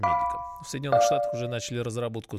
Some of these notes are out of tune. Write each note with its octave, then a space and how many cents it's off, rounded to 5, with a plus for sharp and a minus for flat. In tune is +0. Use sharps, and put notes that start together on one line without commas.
F5 +0 B5 +0 D6 -15
D5 +0 F5 +0